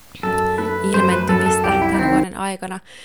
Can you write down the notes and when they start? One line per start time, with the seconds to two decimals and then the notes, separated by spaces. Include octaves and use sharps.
0.23 F#2 A4
0.58 A3 B4
0.94 F#2 C5
1.11 B4
1.29 F#2 A4
1.46 A4
1.64 C2 G4
1.82 E4
1.94 D#4
1.99 D#3 C4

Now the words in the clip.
ilmentymistä tämän vuoden aikana,